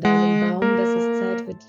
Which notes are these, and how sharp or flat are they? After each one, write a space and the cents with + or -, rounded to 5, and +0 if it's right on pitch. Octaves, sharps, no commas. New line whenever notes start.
G#3 +0 F#5 +0
A#3 +0 A#4 +0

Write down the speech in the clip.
deinem Baum, dass es Zeit wird,